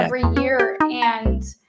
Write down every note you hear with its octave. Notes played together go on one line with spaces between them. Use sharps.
E2
C#4
G4
D#4
A#5
C2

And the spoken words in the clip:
every year, and